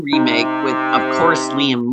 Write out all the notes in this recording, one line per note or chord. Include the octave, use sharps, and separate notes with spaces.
C3 D#4